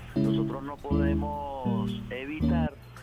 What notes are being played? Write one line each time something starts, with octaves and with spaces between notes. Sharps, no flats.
C#3 G#3 C#4 E4
D#2 D#3 G#3 C#4 E4
A#2 G3 A#3
D#2 D#3 A#3 C#4